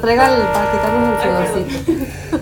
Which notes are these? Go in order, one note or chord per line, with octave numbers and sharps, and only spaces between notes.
D4 A#4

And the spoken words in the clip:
traiga el, para quitarnos el sudorcito.